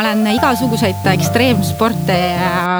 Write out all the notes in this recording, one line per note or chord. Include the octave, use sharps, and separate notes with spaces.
D5
E5
F5
G5
F2 F5 A5
D3 F3
G2
D3 F3
E5
G2 D5 F5
D3 F3
F2
D3 F3
E2 C5 E5
C3 E3
E5